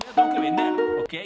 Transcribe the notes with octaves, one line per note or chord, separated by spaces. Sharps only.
D#4 F#5
D#4
F#4 A#5
A#4